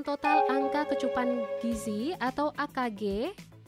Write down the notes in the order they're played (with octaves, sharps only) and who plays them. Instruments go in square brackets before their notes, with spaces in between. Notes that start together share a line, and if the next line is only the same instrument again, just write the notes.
[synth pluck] G#4 G5 [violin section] C#5 [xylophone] G#5 D#7